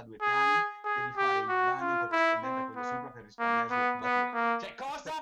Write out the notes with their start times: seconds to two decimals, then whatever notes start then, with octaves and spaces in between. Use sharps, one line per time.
0.22 G#4
0.85 G#4
1.17 G4
1.49 F#4
1.80 F4
2.12 E4
2.43 C4
2.76 B3
3.39 A#3
3.71 B3
4.02 B3
4.34 A#3